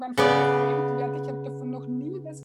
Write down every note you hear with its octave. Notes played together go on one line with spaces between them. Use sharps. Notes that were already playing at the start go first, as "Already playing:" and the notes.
C#3 B3 D5